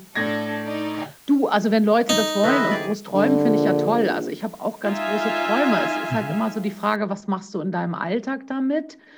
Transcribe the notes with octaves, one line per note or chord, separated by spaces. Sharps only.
A2 D4 A4 G#6 A#6
D#4 D5
D#4
D3 E3 C4 B4 D#5 E5
G4 G#4 D5
G2 D3
A#1
D#4 F4 E5 F5 G#5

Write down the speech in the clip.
Ja. Du, also wenn Leute das wollen und groß träumen, finde ich ja toll. Also ich habe auch ganz große Träume. Es ist halt mhm. halt immer so die Frage, was machst du in deinem Alltag damit?